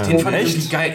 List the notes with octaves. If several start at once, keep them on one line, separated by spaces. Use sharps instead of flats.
E3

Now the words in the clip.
Ach, den fand ich Echt? irgendwie geil.